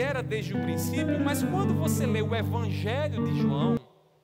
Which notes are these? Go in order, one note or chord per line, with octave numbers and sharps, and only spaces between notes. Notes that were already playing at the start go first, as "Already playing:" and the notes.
Already playing: F2 C3 D#3
G2 E3 B3
D#4
D4
C#4
C4
G2 D3 B3
A3
A3
A3
G#3
G2 D3
F#2 D3 A#3
A3
A#3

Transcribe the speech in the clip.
era desde o princípio, mas quando você lê o Evangelho de João,